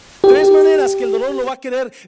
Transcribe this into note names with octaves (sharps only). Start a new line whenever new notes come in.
G4